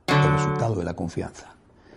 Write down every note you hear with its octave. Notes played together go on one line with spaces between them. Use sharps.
D3 F#3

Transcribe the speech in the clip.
el resultado de la confianza.